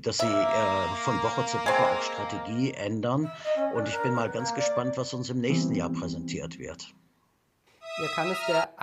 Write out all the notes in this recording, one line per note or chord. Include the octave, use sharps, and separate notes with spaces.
A#3 E5
G#3 C4
E5
D#5
C#4
D4
A#4
B4
A#3
D5
E3 G3 B3 C4
E5 D#6
A#5 F6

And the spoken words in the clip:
dass sie äh, von Woche zu Woche auch Strategie ändern. Und ich bin mal ganz gespannt, was uns im nächsten Jahr präsentiert wird. Ja, kann es der